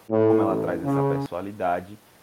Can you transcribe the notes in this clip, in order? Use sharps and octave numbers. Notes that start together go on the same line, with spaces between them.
A2
A1
C#3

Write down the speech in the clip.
Como ela traz essa pessoalidade,